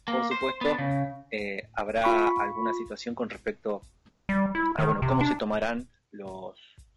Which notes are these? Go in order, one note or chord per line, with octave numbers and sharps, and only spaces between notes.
A#3
C5
B3 D4
C#3
F4 B5 C#6
G3
E4
D#3
C3
D4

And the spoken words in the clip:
Por supuesto, eh, habrá alguna situación con respecto a bueno cómo se tomarán los,